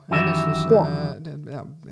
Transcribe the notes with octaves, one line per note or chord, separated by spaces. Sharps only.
F#2 D#3 E3 F#4 G4 E5